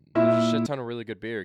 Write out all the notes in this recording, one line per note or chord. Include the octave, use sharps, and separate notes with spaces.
A#2 E4 E5